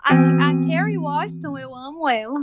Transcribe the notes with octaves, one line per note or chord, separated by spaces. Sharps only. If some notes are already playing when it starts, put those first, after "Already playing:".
E3 B3 C4 F#4 D#7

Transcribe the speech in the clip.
A, a Carrie Washington, eu amo ela.